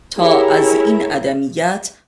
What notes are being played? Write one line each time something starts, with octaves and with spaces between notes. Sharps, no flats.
E4 G4 G#4 A#4 C#5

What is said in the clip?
تا از این عدمیت